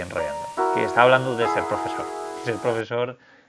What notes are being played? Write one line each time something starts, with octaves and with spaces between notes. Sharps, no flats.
D5 A#5
E4 F#4 A#4
E4 G#4
F#5 G#5